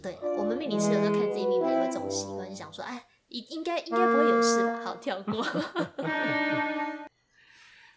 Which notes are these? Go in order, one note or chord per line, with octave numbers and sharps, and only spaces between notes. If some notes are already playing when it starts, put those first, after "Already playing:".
D4 F4 D5
E3 G#3
F#4 B4
C4 E4
G2
A#3
D4 D#4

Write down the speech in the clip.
对，我们命理师有时候看自己命盘也会这种习惯，就想说，哎，应应该应该不会有事吧？好，跳过。